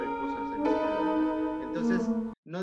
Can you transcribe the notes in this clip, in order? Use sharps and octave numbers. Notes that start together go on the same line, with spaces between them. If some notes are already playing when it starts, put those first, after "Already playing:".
Already playing: C#4 G#4 A#4
D4
D#4 A4 B4
A#3
A3